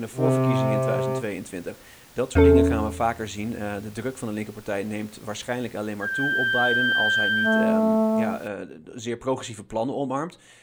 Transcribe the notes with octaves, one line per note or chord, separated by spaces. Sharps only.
C3
E2 C#4 A4
G6
A3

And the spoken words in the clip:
de voorverkiezingen in 2022. Dat soort dingen gaan we vaker zien. de druk van de linkerpartij neemt waarschijnlijk alleen maar toe op Biden als hij niet um, ja, zeer progressieve plannen omarmt.